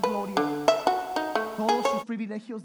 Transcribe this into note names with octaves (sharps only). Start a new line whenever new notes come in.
B4
D3
E5
F#4
D#4
A3
G#4
C#5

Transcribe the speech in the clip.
gloria, todos sus privilegios